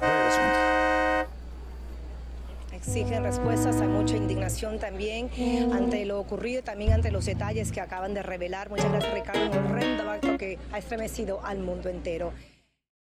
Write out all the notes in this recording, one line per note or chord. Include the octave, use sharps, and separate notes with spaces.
D#4 C5 D#5 F#5
G2 B3
A2 D#4
A#3 B3
E2 A2
D3 F#3 G#4
A#4 E5
E4 G#4 A#4
C#3 G3
D#4 C#5
C#4 F4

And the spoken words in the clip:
Regreso contigo. Exigen respuestas, hay mucha indignación también ante lo ocurrido y también ante los detalles que acaban de revelar. Muchas gracias Ricardo, un horrendo acto que ha estremecido al mundo entero.